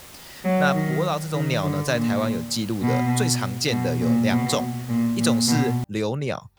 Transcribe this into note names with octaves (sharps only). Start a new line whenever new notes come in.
F#3
D#3
D#3
D3
A#2
B2
B2
A#2
B2
A#2
A#2
B2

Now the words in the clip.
嗯、那伯劳这种鸟呢，在台湾有记录的最常见的有两种，一种是留鸟。